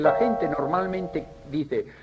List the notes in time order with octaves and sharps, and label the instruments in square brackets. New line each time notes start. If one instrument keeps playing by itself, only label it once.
[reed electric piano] A#4 C#5 E5 F5 G5